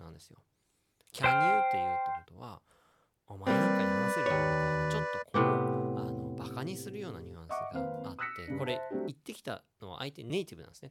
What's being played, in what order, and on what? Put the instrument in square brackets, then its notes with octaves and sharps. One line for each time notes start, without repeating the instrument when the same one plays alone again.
[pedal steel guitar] C5 G5 F6
[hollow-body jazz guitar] G3 A#3 C4 [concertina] B4 D5
[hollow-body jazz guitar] D#2 C#5
[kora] A2 C3 B3 G4
[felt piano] D#5 E5 F#5 C#6 D6
G#1 F2 A#3 B4 C5 F5
D#6 E6 F#6 A#6 B6 C#7
G2 C#3 D4
C5 E5 A5
F#3 G3 A3 C4 D4 G4